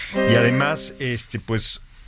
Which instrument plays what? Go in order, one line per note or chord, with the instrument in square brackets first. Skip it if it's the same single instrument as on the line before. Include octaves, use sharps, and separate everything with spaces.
[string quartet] G3 C4 G4 C5 D#5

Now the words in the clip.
Y además, este, pues,